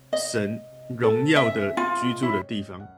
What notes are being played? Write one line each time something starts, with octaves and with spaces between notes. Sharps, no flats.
D#5
A4
E5
F4
E4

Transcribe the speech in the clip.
神荣耀的居住的地方。